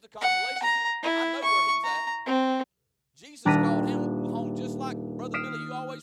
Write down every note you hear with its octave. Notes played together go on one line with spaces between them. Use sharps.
F#5
A#5
E4
C#6
A#5
C4
D#1 D4 A#5 A#6 B6 D#7
D#6 F6 B6 C7 D7 E7